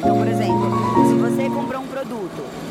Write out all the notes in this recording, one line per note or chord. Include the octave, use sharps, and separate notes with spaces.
A#2 G#3 C#4 F5
A#2 F3 G#3 A#5
B5
C#6
B5
C#3 F3 A#3 C#4 A#5